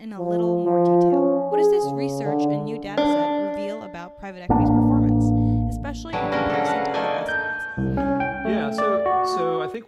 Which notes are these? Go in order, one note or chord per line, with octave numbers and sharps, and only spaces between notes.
F3
F3
C#4
G#4
C#3
D3
D4
A1 A#3 D4
A2 E3 F#3 G3 D4
C#3 F3 A#3 C#4 D4 A#4
F#3 A4
A4 B4 F5 F#5
A3 A#3 D#4 D5 G#5
G6
C2
C#4
G5
A3
D5
F#4